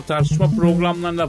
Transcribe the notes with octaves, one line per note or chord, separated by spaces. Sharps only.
D3
D#3
D3
A3
F3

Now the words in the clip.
tartışma programlarında